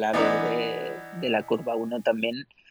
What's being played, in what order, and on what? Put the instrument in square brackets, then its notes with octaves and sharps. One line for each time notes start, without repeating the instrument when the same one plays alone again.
[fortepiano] E3 B3 D4 D#4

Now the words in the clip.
lado de, de la curva 1 también